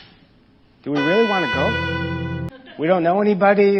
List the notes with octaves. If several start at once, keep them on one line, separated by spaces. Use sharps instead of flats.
B4
F2 C3 E3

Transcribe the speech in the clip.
do we really want to go? We don't know anybody.